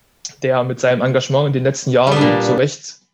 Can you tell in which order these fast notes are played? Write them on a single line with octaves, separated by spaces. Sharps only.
G3 B3 D4 A#2